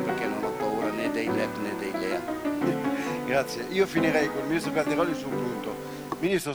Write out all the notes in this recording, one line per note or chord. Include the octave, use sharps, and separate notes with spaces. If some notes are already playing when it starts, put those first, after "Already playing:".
Already playing: C3 D#3 F#3 B3
F#4
G4
A4
G#4
D#4
D4
A2 F#3 B3
E4
F4
D#4
D4
D3 F3 A3 C4
C#4
B3
D#3 G#3 B3 C4
D#4
C#4
D4
C4
D3 G3 B3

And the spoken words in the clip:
perché non ho paura né dei LEP né dei LEA. Grazie. Io finirei con il Ministro Calderoli su un punto. Ministro,